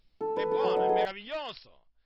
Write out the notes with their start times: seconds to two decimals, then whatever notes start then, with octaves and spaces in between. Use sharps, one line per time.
0.21 A4
0.36 B4
0.51 A4
0.64 F#3
0.76 D#5
0.89 G#4